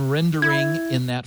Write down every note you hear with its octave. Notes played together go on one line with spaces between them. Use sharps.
E4 G#6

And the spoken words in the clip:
rendering in that